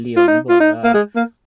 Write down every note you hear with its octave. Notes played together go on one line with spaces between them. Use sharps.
F4
D#4
F4
D#4
A#3
G#3
A#3